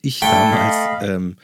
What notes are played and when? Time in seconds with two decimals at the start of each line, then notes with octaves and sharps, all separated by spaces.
0.22 A3 D4 E4 G5
0.52 D#5 F5 B5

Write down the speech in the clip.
ich damals ähm,